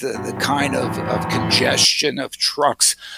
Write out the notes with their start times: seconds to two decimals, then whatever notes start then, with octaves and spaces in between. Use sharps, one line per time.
0.15 G2 B2
0.37 F2 A2
0.59 E2 G2
0.82 F2 A2
0.99 F2
1.08 E2
1.15 F2
1.32 F2 A2
1.49 E2 G2